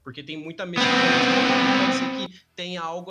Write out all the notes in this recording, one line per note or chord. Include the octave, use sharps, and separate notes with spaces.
B3 C4